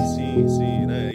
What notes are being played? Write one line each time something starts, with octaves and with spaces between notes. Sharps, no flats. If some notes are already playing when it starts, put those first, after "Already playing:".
Already playing: E2 B2 G#3 D#5 G5
B2 G#3
E2